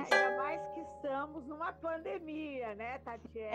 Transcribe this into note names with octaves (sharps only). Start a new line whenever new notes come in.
G4 D5 G#5